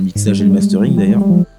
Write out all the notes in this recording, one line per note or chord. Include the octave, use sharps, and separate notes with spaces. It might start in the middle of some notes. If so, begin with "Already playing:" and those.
G#2
G3
G#3
G3
F3
G3
G#3
G3
F3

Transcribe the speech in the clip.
mixage et le mastering d'ailleurs,